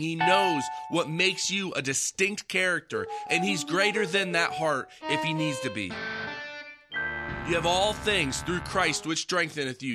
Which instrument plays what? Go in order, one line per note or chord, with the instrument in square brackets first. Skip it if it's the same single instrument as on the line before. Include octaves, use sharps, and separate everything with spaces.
[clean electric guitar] F#5 A5
[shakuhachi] A4
G#5
F#5
D4
D4
G#5
A#4
D5
A4
F#5
[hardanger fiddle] D#4
C5
[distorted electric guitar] A3 G4
D4
[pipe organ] D2 [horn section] A#2 [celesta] G6 B6 G7
[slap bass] F1 C2 G2
[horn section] B2 G#3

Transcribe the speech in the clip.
He knows what makes you a distinct character. And He's greater than that heart if He needs to be. You have all things through Christ which strengtheneth you.